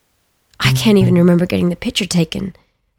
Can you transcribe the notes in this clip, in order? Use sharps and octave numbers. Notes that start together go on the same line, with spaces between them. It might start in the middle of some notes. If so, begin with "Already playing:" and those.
C3
B2